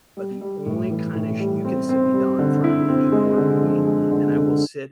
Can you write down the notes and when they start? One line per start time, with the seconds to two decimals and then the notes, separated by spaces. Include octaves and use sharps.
0.17 G3
0.41 G3
0.66 A2
0.91 E3
1.15 A2
1.40 G3
1.65 C4
1.89 C4
2.14 G3
2.39 D3
2.64 E4
2.89 C4
3.12 G#3
3.37 D3
3.62 F3
3.86 G#3
4.11 D3
4.36 D3